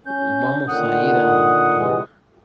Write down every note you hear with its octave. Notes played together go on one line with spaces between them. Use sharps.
C#4 G6
A#2 D3 D#3 F#5 D#6
C3 E3 G#3